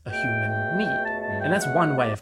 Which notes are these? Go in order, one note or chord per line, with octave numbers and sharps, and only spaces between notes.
C#2 B2 A3 G5
G5
G5
A5
A5
G5
F#5
D5